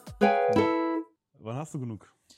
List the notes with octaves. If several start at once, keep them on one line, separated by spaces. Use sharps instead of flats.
G#4 B4 C#5 F5 G5 G#5
E4 A4